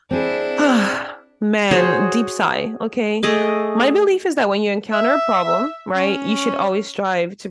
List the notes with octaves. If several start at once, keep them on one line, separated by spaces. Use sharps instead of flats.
C4 D4 E4 G#4
F#4 G#4 C5 C#5
A3 G#4 D#5 D6
E5
C#4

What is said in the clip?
Ah man, deep sigh. Okay. My belief is that when you encounter a problem, right, you should always strive to